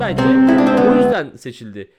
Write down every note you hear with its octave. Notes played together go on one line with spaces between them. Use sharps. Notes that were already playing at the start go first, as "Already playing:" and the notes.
Already playing: C2
C3 C4
G#3 E4
D4
C4
D2 B3